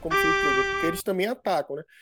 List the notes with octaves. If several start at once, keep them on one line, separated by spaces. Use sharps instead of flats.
G4 D6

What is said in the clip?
como Fleet Trooper, porque eles também atacam, né?